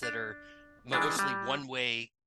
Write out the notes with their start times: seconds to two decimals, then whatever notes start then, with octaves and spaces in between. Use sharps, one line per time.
0.03 D4
0.93 D#3 E3 G#3 D4
1.19 G3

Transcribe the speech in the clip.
that are mostly one way